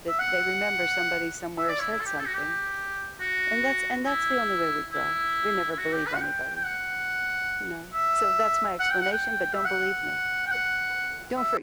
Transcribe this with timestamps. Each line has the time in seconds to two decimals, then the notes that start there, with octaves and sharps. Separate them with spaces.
0.08 E5
0.19 F#5
1.58 E5
1.69 D5
1.80 E4
1.91 E4
2.01 A4
2.06 G4
2.19 A4
2.27 F#4
2.34 G4
3.20 F#4
4.06 E4
4.91 E4
5.72 E4
5.78 F#4
5.92 G4
6.07 B4
6.14 F#5
6.21 G5
6.56 G5
6.64 F#5
7.93 E5
8.80 F#5
8.90 G5
9.01 F#5
9.12 G5
9.53 E5
9.65 F#5
10.47 G5
10.51 F#5
11.37 E5